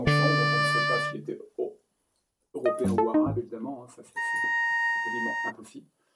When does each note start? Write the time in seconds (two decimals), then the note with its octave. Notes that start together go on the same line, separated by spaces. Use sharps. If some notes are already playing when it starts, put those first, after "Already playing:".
0.07 D3 D5
2.66 D#5
2.84 G2
2.98 A4
3.14 D#4
3.26 A1
4.16 A#5